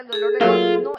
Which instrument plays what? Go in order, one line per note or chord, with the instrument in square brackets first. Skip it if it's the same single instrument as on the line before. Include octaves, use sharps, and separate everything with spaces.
[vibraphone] G#4 A4
[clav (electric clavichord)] F#3 A3 A#3 [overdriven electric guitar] F4